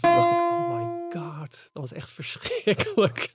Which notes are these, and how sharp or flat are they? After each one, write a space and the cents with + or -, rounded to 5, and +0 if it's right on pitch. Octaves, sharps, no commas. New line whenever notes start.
F4 -25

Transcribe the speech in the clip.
Toen dacht ik: Oh my god, dat was echt verschrikkelijk.